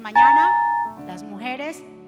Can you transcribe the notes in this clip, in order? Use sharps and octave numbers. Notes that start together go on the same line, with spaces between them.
G#5 A#5 A6